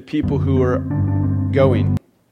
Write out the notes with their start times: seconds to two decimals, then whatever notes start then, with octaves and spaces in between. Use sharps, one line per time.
0.23 F#2 D3 B3
0.56 C4
0.90 G2 D3 D4
1.08 D4
1.23 C4
1.57 G2 D3 D4
1.66 C4
1.74 B3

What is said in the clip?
people who are going,